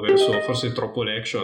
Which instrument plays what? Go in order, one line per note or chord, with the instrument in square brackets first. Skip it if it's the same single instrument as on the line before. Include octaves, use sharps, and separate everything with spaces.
[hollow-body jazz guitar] G4
D#5
D#5